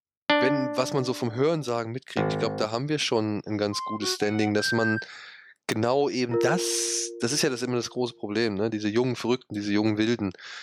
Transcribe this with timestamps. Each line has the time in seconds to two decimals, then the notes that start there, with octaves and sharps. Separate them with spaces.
0.30 D4
2.17 G#1
3.71 C6
4.00 F#4
4.20 F#5
4.56 G6
6.31 F4 A#4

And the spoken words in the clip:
wenn, was man so vom Hörensagen mitkriegt, ich glaube, da haben wir schon ein ganz gutes Standing, dass man genau eben das, das ist ja das immer das große Problem, ne? diese jungen Verrückten, diese jungen Wilden,